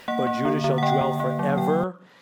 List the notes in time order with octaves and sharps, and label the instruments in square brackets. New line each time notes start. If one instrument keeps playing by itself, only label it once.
[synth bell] A#3 F#5
A#3
D3
D3
F#5
A#3 G5
D3
A#3
F#3
D3 G5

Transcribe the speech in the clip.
But Judah shall dwell forever,